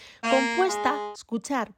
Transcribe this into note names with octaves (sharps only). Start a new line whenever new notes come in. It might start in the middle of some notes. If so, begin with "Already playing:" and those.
A#3
G#3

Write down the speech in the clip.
compuesta, escuchar,